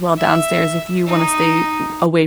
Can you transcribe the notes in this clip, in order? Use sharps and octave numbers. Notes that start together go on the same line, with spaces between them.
E5
D#4